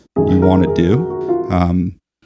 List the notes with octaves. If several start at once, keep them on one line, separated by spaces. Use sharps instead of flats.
F#2 D#3 G#3 G#4
A#4
G#4
F#4
F#4
F4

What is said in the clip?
you want to do. Um,